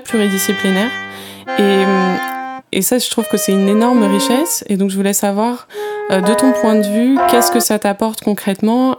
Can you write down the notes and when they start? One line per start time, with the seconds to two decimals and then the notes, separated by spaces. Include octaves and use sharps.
0.10 G2 G4
1.48 C4 F4 C5 G5
3.18 D#5
3.61 C5
3.96 C#4 A#4
5.74 G#4
6.23 B3 D#5
7.16 C4 F4 E5 B5
7.32 D5 G5